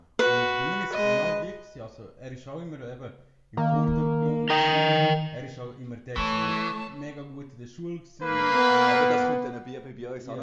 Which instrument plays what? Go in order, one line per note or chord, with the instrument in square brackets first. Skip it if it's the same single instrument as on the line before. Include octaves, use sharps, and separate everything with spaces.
[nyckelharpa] F#4 [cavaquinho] B4
[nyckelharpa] G#3 D#5
[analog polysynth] D#3 [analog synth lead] A#3
[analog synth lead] D#4 [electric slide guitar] A#4 G5
[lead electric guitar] E3 [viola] A3 [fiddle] C#5 A5 [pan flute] C#6
[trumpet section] A#3 B4
[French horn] B3